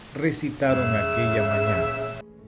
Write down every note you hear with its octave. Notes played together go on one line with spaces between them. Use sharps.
F1 G2 C#3 G#3 E5
A#1